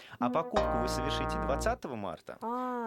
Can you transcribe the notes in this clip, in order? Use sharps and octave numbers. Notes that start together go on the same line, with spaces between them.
B3
A#1 D#3 F3 G3 D#5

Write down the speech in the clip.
а покупку вы совершите 20 марта, А-а-а.